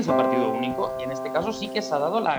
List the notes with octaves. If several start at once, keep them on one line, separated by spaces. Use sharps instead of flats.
C3 G4